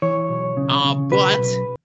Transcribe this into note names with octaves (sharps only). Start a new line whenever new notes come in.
E3 C#5
B1
C#3
C#3
B1 B4
B1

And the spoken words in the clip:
uh, but